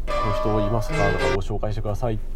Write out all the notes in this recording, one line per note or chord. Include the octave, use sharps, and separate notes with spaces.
B2 D5
D#3 A4
C3 G4 A#4